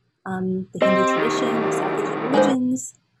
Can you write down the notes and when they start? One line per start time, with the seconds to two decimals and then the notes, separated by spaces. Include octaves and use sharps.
0.82 C4 G4 D#5
1.16 C2 D#3
2.34 G#3 B3 D4 C5